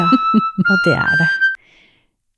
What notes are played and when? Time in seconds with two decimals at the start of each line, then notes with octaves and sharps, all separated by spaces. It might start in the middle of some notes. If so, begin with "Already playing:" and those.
Already playing: E6
0.65 F6
0.98 F6
1.05 G6
1.40 G6